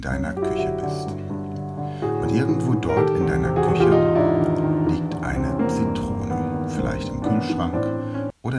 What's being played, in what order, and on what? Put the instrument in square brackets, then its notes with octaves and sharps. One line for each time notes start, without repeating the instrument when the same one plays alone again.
[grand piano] F#2
F#2 G4
E4 F#4
D3 E4 F#4
D3
G2
G2
D3
D3
A2 F#4 G#4
A2
E3
E3
A#4
D#3 G4 A4
E2
C3
F#4 G#4
E2 F#4 G#4
F4 G4
G#2 D#4 F4
G#2 D4 E4
D#3
D#3
E3
E2
C3 C4
C#4
E2 A#3 C4
G2
G2
D#3 B3
D#3
G2 A#3 C4
G2
D4
E3 B3 C#4
E3
A2 C4 D4
A2
C#4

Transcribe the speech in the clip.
deiner Küche bist. Und irgendwo dort in deiner Küche liegt eine Zitrone, vielleicht im Kühlschrank oder